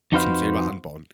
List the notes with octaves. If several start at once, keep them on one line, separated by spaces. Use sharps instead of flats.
F2 D#4 F#4 B4 C5 F5